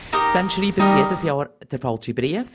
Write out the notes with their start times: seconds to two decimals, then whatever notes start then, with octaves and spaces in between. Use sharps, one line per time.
0.13 D#4 G4 A#4 D#5
0.79 G3 D#4 G4 A#4 D#5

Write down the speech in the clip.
Dann schreiben sie jedes Jahr den falschen Brief.